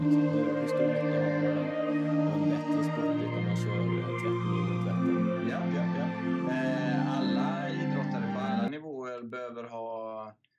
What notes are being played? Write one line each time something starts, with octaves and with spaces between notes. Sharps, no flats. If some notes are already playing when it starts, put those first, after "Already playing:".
Already playing: D#3 A#3 D4 C5
D5
D#3 A#3 D4 D#5
A#5
A#2 F3 A#3 C6
C6
D6
D#6
A2 F3 A3 C4 D6
A5
D3 G3 C4
A2 G3 A#3 G5